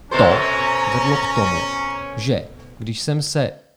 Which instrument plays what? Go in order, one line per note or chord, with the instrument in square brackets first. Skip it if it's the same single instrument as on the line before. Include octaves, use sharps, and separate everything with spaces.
[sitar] B2 A4 C5 [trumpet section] C#4 [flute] A#5